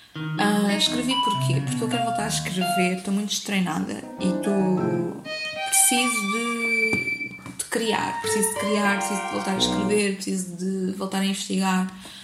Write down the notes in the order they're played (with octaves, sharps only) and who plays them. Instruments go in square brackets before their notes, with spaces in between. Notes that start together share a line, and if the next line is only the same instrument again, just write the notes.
[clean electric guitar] D#3
F#3
D#4
E2
B5
C3
C#3
B2
F5
D#2
F5
[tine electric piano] B3 C4 D#4
[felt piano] E3 G3 D4 [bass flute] C5
[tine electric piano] D5 F#5 G#5 [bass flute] E5
[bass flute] D#3 [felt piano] D#4
[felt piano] A2 G#3 E6 [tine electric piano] C3 G5
[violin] D#5
G5
D6
D7
[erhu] A#5
[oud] A4
[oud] D5 [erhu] C6
[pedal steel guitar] F4 G4 A#4 [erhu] G5
[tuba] B1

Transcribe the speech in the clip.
Uh, escrevi porquê? Porque eu quero voltar a escrever, estou muito destreinada e estou. preciso de, de criar, preciso de criar, preciso de voltar a escrever, preciso de voltar a investigar,